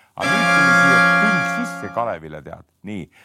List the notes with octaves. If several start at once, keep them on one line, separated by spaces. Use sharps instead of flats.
F3 C#4 F5 D6 G#6